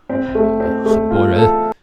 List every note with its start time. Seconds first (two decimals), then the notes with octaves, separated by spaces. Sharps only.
0.09 C4
0.35 A3
0.60 C4
0.86 A3
1.11 F4
1.36 A4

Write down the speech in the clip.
呃，很多人。